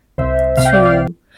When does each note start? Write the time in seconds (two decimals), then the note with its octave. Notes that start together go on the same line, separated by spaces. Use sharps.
0.18 C2 C5 E5
0.57 C3 F5
0.65 G5
0.73 D5 F5
0.85 F5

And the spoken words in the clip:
to